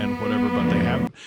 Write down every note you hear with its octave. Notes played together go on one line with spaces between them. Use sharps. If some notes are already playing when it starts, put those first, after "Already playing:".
Already playing: B3
F2 D3 F#3 A3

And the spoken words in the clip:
and whatever, but they have